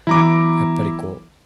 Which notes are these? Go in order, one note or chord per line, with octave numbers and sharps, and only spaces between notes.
E3 F#3 B3 E4 A#5 D6